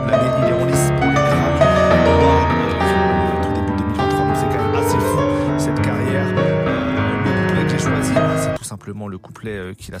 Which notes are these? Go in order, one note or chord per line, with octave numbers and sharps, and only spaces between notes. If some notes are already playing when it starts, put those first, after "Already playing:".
Already playing: C#2 C3 D5
A3 D#5
F3 E5
C#2
C#3 F#5
D5
E2 D5
F#3 D#5
D5
E2 D5
A#4
C#3 A#4
E2
F#3 G4
E2
G2
G3
D3 G4
G1 G#4
G2 A4
A#4
G3 B4
C5
D3 C#5
G1
G#2
F#3
D#3 C#5
G#1
G#2
F#3
D#3
G#1
D#3 D#5